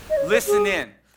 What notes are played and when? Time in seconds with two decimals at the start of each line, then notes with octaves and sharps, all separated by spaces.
0.10 D#5
0.17 C#5
0.32 C#5
0.47 G#4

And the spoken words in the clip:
listen in